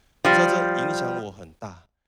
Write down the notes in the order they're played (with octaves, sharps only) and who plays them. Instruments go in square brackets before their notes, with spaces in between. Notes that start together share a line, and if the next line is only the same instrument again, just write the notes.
[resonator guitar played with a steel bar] F3 G3